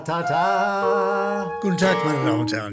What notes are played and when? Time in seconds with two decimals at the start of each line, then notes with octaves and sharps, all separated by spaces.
0.24 F5
0.82 A#4 G#5 C#6
1.82 D3 A#3
2.22 D#4